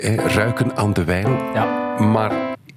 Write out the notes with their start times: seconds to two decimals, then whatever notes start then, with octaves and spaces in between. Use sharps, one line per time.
0.18 C4 E4
1.25 A3 C4
1.60 B3 D4
2.30 C4 E4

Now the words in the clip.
hè, ruiken aan de wijn. Ja, Maar